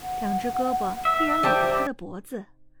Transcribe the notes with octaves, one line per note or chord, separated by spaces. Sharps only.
F#5
E5
G3 G4 C5 A5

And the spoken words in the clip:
两只胳膊依然搂着他的脖子，